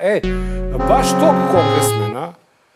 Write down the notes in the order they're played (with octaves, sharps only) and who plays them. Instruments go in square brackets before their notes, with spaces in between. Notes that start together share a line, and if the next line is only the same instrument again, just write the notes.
[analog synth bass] F1 [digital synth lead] F#3
[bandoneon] C#3 C4
[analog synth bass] A2 [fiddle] G#4